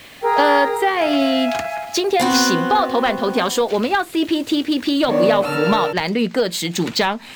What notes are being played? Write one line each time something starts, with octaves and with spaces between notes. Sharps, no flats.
G#4 A#4 G5 E6
E5 F5 G#5
B3 C4 F#4
D#3 B3 D4 C#5 D5
D3 A#4 A5 E6 F6